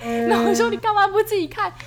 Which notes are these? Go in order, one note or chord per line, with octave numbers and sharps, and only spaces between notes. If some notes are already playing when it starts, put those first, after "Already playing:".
A#3